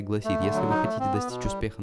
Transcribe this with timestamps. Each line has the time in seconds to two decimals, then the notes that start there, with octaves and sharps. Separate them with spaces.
0.25 A3
0.40 D3
0.54 F#3
0.70 D#4
0.83 A3
0.99 C4
1.13 B3
1.29 B2
1.44 G3